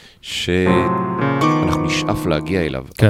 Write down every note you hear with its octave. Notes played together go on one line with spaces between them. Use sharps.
A2 C3 F3 F#3 C6
A#2 C#3
D#3 A3 B3 C#6 D6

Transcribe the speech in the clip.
שאנחנו נשאף להגיע אליו, כן.